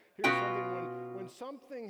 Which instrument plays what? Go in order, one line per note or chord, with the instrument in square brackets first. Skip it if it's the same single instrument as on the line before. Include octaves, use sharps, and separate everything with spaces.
[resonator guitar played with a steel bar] B2 C#4 F4 F#4 G5